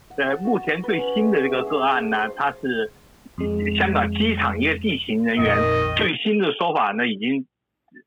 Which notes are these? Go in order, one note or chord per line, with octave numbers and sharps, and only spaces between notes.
F#5
A5
F#4
C#6
B4
C#4
G#3
E5
G#4
D4
C5
F2 G#3
A#1 F2 D#3 D#5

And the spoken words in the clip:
呃，目前最新的这个个案呢，它是香港机场一个地勤人员最新的说法呢，已经